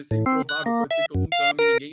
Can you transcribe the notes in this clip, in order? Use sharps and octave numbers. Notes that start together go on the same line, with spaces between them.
A2
C4
F#6
A#3
E5
F#2
F5
A#4